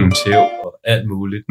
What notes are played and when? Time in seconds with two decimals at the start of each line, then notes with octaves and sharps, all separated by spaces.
0.11 D5
0.32 F4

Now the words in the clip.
nogle tæv og alt muligt.